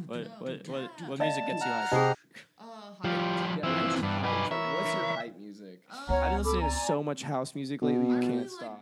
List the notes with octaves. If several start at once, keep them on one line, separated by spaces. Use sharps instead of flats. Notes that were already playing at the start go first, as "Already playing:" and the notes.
D5 D#5 F5 A5
F#5 A#5 F6
C3 D#4 G4 G#4 C5 D#5
F3 G3 F4 G4
E3 F3 C4 E5 E6
G2 E3 B3 D4
G2 D#4 B4 G#5 D6
E3 A#4 C#5 E5
C#2 B3 C#5 F#5 A#5
A4 B5 D6
D5 G#5 A#5
B2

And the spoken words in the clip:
What no. what what what music gets you hyped? Uh, hyped. Yeah, what gets you hyped? Like, what's your hype music? I've been listening to so much house music lately, you I can't really stop.